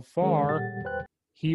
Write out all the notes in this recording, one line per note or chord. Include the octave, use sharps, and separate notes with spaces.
D#3 G#3 C#4 G#4 A#4 C#5
A#2 G3 G4 A4 F#5 A6
E2 B4 C5 G5 F#6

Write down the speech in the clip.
far, he